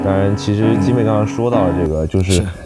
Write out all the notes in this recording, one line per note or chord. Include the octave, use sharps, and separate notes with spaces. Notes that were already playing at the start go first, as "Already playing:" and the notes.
Already playing: F#1 F#2 C#3 B3 D#4
F#1 F#2 C#3 B3 D#4
F#1 F#2 C#3 B3 D#4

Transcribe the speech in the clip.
当然，其实基本刚刚说到了这个，就是